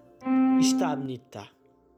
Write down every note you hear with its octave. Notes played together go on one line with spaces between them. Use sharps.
C4